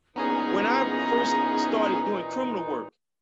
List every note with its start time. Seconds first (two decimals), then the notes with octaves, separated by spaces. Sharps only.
0.16 A#2 E3 B3 C#4 D#4 G#4 A#5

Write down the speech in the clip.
When I first started doing criminal work,